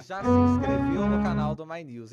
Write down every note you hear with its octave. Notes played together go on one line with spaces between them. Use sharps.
F#1 F#2 C#3 B3
C#2 B2 C#4
C#2 C#3 G#3